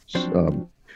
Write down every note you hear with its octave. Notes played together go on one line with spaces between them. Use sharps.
F3 F#3 C4 D4